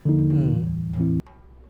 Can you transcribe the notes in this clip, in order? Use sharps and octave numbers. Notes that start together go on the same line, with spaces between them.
D3 F3 A#3 D#4
A2 E3 G3
A2 E3 A3 C4 E4